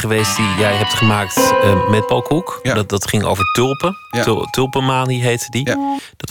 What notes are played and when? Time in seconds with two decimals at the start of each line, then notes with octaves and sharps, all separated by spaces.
0.18 G2
0.36 D3
0.58 B3
0.72 F#4
0.84 B5
0.98 C#5
1.37 C4 B4
3.40 D#6
4.13 G#5
5.66 C#4